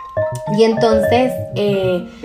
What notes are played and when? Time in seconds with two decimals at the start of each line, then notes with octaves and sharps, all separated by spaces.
0.17 G#2 D#5
0.32 B2
0.47 D#3
0.77 C#3 D#5
0.90 E2 C#5
1.03 G2 D#5
1.38 G#2
1.53 B2
1.68 C#3
1.83 B2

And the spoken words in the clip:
Y entonces eh,